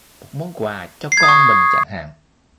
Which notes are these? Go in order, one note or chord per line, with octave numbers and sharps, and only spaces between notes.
C7
G#6
D#6
C#6